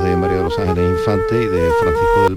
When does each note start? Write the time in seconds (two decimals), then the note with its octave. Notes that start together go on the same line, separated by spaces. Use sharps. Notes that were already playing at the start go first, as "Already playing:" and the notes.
Already playing: G4
0.49 A#4
0.58 A4
0.66 G#4
0.76 A4
1.57 B4
1.70 A#4
1.82 A4
1.95 A#4